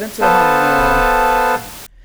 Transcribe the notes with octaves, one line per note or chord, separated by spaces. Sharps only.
B3 A4 B4 C5 F5 A5